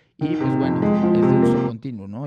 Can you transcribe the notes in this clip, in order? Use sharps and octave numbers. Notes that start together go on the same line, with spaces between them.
D#3
C3
F2
G#3
F3
C3
A#3